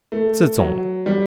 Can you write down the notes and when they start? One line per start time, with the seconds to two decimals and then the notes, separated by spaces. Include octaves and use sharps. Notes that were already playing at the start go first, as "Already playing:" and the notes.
0.12 A3
0.59 F#3
1.06 G3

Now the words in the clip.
这种